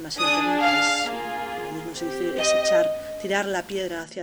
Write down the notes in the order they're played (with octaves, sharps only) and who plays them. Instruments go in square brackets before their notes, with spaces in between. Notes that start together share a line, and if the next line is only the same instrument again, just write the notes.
[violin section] D4 G#4 D#6
F5
A#3 F4 G#4
C4 G4
D#5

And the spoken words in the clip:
más interno que es, lo mismo se dice, es echar, tirar la piedra hacia